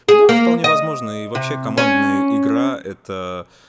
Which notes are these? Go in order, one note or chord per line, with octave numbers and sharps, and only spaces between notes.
G#4
A#3
D#5
C3
C#4